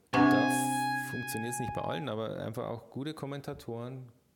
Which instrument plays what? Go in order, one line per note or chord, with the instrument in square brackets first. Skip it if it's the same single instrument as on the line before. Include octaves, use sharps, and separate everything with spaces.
[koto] C3 [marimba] D4 F#5 C#6 [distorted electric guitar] G#5